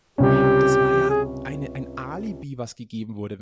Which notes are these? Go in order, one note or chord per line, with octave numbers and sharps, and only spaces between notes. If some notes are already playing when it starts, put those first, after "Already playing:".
C#2 C3 G3 C#4 G4
G#4